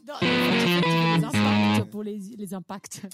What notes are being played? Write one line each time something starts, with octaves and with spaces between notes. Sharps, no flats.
F3 B3
F#3 A#3
F3
E3 B4
G#2